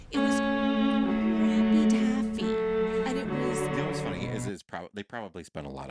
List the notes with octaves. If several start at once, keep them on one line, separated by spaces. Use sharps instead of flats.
A3 C#4
F#3 A3
F#3 A3
D3 F#3
B2